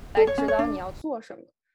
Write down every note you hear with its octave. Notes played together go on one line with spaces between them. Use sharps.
A4
C#5
C#4
C#5
D4